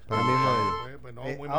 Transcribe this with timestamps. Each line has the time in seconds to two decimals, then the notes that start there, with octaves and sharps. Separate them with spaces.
0.12 A4 C6